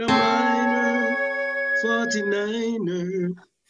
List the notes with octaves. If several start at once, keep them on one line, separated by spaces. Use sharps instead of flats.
C4 A4 C#5 G#6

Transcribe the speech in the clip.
a miner, 49er,